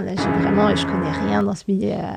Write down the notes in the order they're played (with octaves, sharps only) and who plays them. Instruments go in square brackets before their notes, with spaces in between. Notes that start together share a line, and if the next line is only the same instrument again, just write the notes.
[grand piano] G1 F2 C#3 E3 G#3